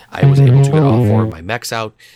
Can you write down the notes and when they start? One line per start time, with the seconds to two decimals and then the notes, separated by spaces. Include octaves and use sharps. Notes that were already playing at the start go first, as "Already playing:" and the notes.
0.22 C#3
0.37 C#3
0.46 B2
0.54 C#3
0.73 D#3
0.82 C#3
0.90 A2
0.97 B2
1.04 G#2
1.11 A2